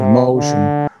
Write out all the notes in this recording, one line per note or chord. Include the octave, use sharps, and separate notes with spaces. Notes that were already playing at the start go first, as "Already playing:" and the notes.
Already playing: C3
D3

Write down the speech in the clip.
and motion,